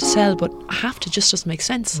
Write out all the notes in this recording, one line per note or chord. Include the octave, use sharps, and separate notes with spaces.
C#4 F4 G#4 A5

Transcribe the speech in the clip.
to sell, but I have to, just doesn't make sense.